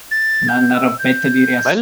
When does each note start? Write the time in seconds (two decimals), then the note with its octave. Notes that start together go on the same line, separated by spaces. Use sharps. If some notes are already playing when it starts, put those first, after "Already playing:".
0.11 A6
0.48 G6
0.74 E6
0.99 G6